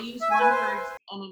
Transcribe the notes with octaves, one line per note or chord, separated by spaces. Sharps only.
E5
G#5
B4
C5